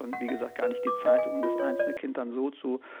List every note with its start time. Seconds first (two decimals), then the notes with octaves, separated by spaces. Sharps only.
0.13 F#5
0.28 E5
0.62 B4
0.87 D6
1.06 D#5
1.18 G#5
1.43 F4
1.59 C#5
1.79 D5